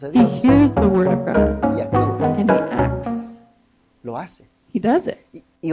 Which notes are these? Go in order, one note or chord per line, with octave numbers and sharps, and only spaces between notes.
C#3 F#3 A#3
A#1 G#2 E3 B3 E4
D#2 C#3 F#3 A#3 C#4
C#3 F#3 A#3
C#2 C#3 G#3 D#4 A#4
G#2 F#3 A#3 C#4
G#1 G#2 E3 B3 F#4
F#2 D#3 G#3 B3
D#3 G#3 C#4 E4 B4
C#2 B2 F#3 C#4
A#3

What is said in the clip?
de He Dios hears the word of God y actúa, and he acts. lo hace. He does it. Y, y